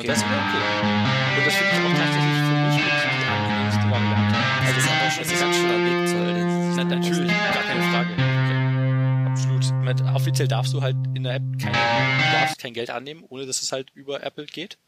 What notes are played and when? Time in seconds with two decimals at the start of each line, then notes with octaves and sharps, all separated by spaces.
0.08 A#2
0.16 G#2
0.38 G2
0.60 G#2
0.83 G#2
1.05 C3
1.27 G3
1.49 G3
1.71 F3
1.94 D3
2.78 D#3
2.83 D3
3.05 C3
3.28 G#2
3.49 G#2
3.73 G#2
3.94 G#2
4.16 G#2
4.33 A#2
4.39 C3
4.61 C3
4.84 D#3
5.28 F3
7.28 G#3
7.44 G3
7.51 G#3
7.73 F3
8.18 C3
11.63 G#2
11.73 A#2
11.96 C3
12.19 D#3